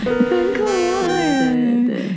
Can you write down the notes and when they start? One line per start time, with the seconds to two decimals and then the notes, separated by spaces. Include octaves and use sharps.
0.06 B3 A#4
0.66 A3
1.08 G5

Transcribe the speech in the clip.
很可爱。对对对，对，